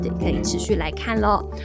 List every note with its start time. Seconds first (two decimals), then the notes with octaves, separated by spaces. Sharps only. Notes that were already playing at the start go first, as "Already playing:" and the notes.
Already playing: F2
0.21 G#2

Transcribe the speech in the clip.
这可以持续来看喽。